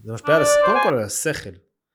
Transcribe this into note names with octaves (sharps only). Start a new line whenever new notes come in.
D4
D5
C5
G#5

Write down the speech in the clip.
זה משפיע על, קודם כל על השכל.